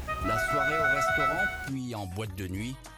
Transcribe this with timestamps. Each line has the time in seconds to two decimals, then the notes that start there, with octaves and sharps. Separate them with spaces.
0.08 D#5
0.24 E5
0.36 F#5
0.48 E5
0.59 F#5
0.71 E5
0.84 F#5
0.96 E5
1.07 F#5
1.19 E5
1.38 F#5